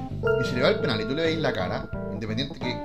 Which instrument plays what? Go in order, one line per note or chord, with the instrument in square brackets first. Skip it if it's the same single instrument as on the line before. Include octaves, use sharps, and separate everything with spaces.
[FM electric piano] A4 A#4 E5 F6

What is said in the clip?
Y se le va el penal y tú le veis la cara, independiente